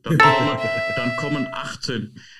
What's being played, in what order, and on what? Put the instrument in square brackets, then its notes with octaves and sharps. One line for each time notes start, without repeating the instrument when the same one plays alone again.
[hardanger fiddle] C4 E5 [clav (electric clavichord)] A4 [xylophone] A#5 E6
[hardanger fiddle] E5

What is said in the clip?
Dann, komme, dann kommen 18